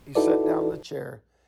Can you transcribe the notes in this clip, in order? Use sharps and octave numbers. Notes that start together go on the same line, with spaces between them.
D#4 E4 F#4 A4 B4 D5